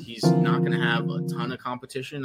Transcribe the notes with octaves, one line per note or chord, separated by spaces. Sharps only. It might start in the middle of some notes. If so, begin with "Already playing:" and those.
D3 E3 F3 C4 F4 A#4